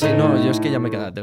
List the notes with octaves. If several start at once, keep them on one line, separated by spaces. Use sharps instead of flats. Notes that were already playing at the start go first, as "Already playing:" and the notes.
A2 D#4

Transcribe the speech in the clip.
sí, que no, jo és que ja m'he quedat, eh?